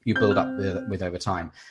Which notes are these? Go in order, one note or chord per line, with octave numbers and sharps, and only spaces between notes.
C4 G6
F6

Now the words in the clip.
you build up with, with over time.